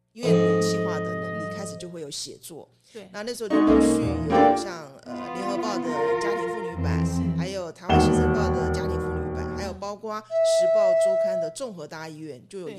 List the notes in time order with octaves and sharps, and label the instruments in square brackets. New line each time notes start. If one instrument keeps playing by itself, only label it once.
[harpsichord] F2 G#2 [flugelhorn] D#5
[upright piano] G#3 D#4 [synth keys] B3 C#6
[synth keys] C2 A#3 C#4 [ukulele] A4 D#5
[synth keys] E2 A#2
[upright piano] A#3 D4 [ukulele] E4 G4 [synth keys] F4 A4 D5
[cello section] B3 F4
F4 A#4
F2 E3 C4
[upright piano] E1 D#2 F#5 E7 G7
[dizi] E5